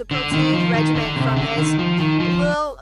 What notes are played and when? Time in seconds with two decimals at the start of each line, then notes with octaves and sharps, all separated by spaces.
0.11 D3
0.33 D#3
0.54 F3
0.74 D#3
0.95 D3
1.16 C3
1.36 D3
1.58 D#3
1.79 F3
2.00 D#3
2.20 F3